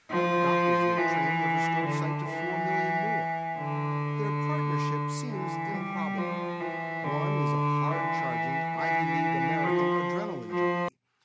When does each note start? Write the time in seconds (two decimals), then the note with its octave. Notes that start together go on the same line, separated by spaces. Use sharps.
0.10 F3
0.97 E3
1.84 D3
2.27 E3
3.57 D3
5.30 E3
5.74 G3
6.17 F3
6.60 E3
7.04 D3
7.90 E3
8.77 E3
9.63 F3
10.50 F3